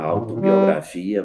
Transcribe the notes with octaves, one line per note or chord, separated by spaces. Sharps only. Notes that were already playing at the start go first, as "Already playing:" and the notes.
G#2
A#2
A2
A#2
G3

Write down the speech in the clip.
autobiografia,